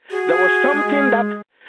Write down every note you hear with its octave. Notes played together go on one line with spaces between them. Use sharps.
F#4 G#4
G#3